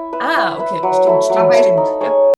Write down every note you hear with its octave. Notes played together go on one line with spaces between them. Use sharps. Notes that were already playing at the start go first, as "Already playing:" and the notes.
Already playing: E4
B4 E5
E4
B4 E5
F#3
A3 E4
F#3
A3 E4
D#4
G#4 C#5